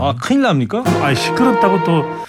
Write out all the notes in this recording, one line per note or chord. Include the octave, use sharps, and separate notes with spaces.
G#2 E3 F4
A#4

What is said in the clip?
아 큰일 납니까? 그럼 아니 시끄럽다고 또